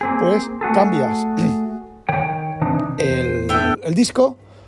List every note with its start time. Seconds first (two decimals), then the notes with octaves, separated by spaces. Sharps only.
0.01 A#3 C4 G#4
0.61 A3 F#4 G#4 A4
2.09 D#3 C#5 G5
2.61 C3 E3 D4 D#4
2.98 E2 C5
3.49 B3 D4 G5 E6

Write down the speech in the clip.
Pues cambias el, el disco